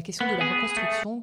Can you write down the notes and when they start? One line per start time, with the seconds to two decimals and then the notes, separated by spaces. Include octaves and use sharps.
0.21 B3
0.41 G#4
0.77 A3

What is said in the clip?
question de la reconstruction